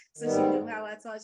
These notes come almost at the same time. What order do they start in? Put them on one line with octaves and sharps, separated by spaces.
D#3 B3 G3 G#2 C4